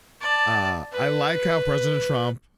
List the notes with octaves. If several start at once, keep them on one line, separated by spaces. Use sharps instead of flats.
D5 A5
B4